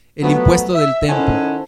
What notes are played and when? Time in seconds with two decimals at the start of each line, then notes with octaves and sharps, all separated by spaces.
0.22 F3 F#3 A3 B3
0.74 E5
1.08 D#3 C#4 E4 A4 C5 F#5